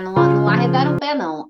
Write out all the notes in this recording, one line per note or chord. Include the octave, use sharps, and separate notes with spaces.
C#3 F4
F3